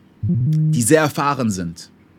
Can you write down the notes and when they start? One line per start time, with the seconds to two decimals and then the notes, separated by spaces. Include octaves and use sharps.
0.23 G#2
0.29 F3
0.34 A#2
0.40 B2
0.46 D#3